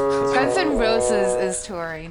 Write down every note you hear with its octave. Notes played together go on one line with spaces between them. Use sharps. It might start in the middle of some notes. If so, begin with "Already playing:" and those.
Already playing: C#3
B2
C#3
A2
B2